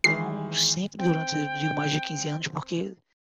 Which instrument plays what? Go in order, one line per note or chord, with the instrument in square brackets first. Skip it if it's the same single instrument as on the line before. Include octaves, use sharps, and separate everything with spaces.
[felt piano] D#3 E3 G#3 [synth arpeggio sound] C7
[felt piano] C4 [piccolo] G5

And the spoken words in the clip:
Então, sempre durante, eu digo mais de 15 anos, porque